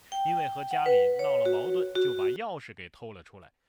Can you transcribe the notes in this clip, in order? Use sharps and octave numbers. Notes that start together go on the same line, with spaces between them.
G5
F#5
B4
C#5
F#4
F#4